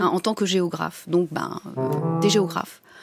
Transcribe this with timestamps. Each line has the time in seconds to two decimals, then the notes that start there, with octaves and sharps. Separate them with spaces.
1.77 C3
1.88 D3
2.00 E3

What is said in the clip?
hein, en tant que géographe. Donc, ben, des géographes.